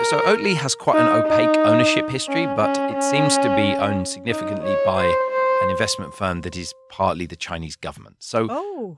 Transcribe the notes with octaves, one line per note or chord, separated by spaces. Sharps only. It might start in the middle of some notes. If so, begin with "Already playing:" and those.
Already playing: A#4
D#4
D#4
C#4
C#4
C#4
D#4
C#5
C5
C5